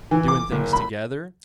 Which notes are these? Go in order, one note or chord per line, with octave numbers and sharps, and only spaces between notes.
E3
D6
F#1
B5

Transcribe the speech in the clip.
doing things together.